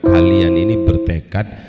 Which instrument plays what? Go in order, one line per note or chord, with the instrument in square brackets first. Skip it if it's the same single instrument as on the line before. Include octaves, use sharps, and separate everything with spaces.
[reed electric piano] E4 C5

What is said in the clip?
kalian ini bertekad